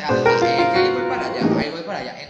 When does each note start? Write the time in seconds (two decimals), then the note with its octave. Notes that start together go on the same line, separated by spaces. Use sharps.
0.09 B2 G#3 B3 D4 C5
0.26 A#4
0.42 F4
0.59 F4
0.75 F#4
1.41 A2 E3 G3 A#3 D#4